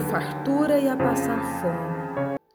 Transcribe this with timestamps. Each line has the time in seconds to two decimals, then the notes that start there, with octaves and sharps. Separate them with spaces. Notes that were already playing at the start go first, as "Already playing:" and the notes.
Already playing: D#2 D3 F#3 B4
0.99 F2 C#3 F3 C5
2.17 C#3 C#5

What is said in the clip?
fartura e a passar fome,